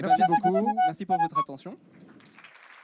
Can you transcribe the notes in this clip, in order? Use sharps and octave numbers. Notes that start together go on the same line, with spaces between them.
F#5
F#5
G#5
F#5
E5
G#5
F#5
F#5
G#5
C#6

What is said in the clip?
ben, merci, beaucoup. beaucoup. Merci pour votre attention.